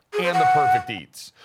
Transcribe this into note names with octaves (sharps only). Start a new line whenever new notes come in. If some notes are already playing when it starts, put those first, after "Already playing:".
G#4
C5
F#5